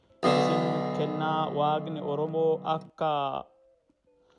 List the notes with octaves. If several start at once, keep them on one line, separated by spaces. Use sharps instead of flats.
B1 B2 D3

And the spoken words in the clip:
isin kennaa waaqni Oromoo akka